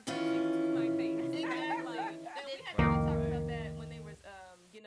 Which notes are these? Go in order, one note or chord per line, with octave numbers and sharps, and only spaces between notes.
D#3 E3 C#4 E4 F4
C2 F2 D#3 A#3